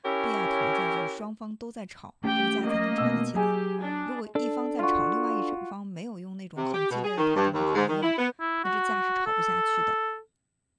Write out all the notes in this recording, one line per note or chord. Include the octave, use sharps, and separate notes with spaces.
C#4 E4 G4 A#4 C#5
A3 C#4 G4 G5
A#3 D#5
B2 E6
F#3 G4 G#4 G#5
D4
D4 A4
F4 F#4
C3
G4
B2
G#4
D#3
G2
D#2
G#2
D#3
E4
B3
E4
F#4
A4